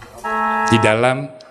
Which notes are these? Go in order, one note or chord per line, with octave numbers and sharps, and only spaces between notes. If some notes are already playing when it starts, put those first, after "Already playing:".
A3 E5 G#5 A#5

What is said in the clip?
di dalam